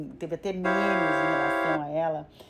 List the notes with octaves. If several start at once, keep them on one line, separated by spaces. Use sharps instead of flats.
E4 G4 C5 C#5 F5